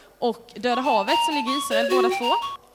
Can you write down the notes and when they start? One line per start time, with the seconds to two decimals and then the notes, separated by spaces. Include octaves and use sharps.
0.71 C#6
0.84 A5
1.07 A#5
1.31 A5
1.46 C#6
1.70 C#5
1.90 F#4
2.10 G5
2.22 A#5
2.42 C#6